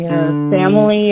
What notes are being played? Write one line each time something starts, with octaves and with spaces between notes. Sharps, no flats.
D3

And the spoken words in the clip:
your family.